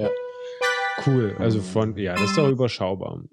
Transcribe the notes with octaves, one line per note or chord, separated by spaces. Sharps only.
B4
B4 G5 D6 F#6 A6 B6
F#2
G3 C6 E6 A6 D#7